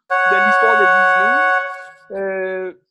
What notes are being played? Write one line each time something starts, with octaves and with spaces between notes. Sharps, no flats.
C#5 F#5